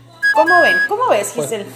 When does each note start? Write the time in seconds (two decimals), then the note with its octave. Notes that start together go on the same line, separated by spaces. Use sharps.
0.23 G#6
0.35 A5
0.47 G#6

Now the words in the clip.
¿Cómo ven? ¿Cómo ves, Pues, Giselle?